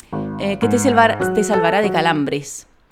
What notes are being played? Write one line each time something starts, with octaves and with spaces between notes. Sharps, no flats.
G#1
G#2
F#3 F#6
A4
F#3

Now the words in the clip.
eh, que te, te salvará de calambres,